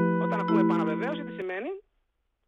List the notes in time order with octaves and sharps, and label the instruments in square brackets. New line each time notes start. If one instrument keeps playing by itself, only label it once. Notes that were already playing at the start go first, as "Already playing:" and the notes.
Already playing: [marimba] F3 A3 E4 G4 [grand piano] B4
[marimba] F3 A3 E4 G4